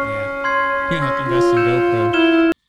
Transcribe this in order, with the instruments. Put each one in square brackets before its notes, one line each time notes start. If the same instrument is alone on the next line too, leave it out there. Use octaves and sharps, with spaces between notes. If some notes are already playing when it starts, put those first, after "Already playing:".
Already playing: [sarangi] C#4 [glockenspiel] C#6 F6 C7
[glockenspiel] C6 F6 G#6 C7
[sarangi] C#4 [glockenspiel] C6 E6 A#6
[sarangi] F4
[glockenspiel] E6 G6 C#7 E7
[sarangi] E4 [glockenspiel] F6 G#6 E7 G7